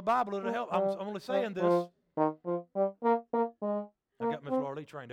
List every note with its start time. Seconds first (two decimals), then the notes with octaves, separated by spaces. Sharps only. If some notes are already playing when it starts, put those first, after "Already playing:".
0.43 A#3
0.73 G3
1.30 G3
1.60 F3
2.18 D#3
2.46 F3
2.76 G3
3.04 A#3
3.34 A#3
3.62 G#3
4.21 A#3
4.50 C4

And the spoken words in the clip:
Bible. It'll help. I'm, I'm only saying this. I got Miss Laura Lee trained.